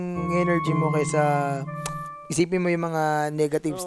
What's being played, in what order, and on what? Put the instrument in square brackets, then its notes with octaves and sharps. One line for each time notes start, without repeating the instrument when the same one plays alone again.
[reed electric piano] D#2 D#3 F3 [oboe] C#6
[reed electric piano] D3 E3 C#6 [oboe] C6
[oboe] D5